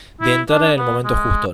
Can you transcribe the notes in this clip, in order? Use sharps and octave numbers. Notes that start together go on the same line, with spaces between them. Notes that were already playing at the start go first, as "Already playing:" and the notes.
E4
D4
B3
G#3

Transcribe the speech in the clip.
de entrar en el momento justo.